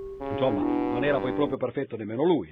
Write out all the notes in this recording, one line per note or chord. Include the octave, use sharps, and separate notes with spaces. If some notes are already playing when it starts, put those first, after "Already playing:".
Already playing: G4
C#3
D4
B2 E4
G2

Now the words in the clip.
Insomma, non era poi proprio perfetto nemmeno lui.